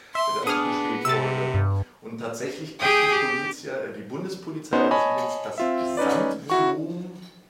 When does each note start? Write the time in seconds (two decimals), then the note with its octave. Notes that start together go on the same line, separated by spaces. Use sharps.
0.15 E5 C6
0.47 B3 D4 G#4 D#6 F6
1.05 C3 E6 A6
1.54 G2
2.79 G4 G#4 G5 G#5 D#6
3.10 G4
4.73 B3 C#4 D#4 F#4 C5
4.91 C#5 D#5 G#5 A5 B5
5.58 C4 F4 E5
5.97 C#4 D#4 B4 D5
6.50 E4 F#4 C#6